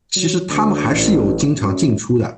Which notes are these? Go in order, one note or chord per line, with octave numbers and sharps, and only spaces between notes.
F#3
D2
A1
F#2